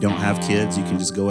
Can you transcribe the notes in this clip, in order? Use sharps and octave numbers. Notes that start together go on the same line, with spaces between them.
F2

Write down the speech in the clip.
don't have kids, you can just go